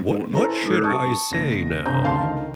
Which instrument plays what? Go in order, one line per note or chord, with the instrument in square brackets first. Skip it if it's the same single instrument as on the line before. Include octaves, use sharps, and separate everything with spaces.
[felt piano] C#4 E4 A4 B4 C5 A#5
A5 C#6 D#6
F#1 A#6
C2 G2 C#3 C5 A#5 G6
D2 C4 F5 A5 C6
C#2 D#3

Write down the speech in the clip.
What, what should I say now?